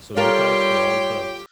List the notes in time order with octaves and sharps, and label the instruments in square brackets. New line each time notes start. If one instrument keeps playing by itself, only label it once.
[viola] G3 C6 [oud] F4 A4 A#4 [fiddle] G4 G5 [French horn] C#5